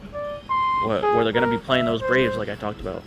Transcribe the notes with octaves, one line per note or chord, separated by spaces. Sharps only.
D5
C6
G#4
A#4
E5
C5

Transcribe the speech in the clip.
where, where they're going to be playing those Braves, like I talked about.